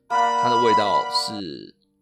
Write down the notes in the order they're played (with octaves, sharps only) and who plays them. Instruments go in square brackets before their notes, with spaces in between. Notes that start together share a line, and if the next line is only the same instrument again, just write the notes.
[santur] A#3 D5 F#5 [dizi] B5